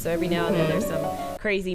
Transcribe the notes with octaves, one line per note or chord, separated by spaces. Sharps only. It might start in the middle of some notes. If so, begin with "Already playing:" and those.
Already playing: A2 F#3
E4
F4
E4
A4
D5
F#2 D3 G3 D#5
C#5
D5
E5
F#5
F5